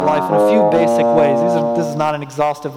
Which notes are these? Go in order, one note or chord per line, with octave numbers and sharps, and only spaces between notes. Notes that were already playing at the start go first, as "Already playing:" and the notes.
Already playing: F#2
G#2
A#2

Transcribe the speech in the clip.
life in a few basic ways. These are, this is not an exhaustive